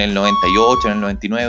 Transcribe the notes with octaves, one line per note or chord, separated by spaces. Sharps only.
C#6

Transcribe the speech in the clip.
el 98, en el 99,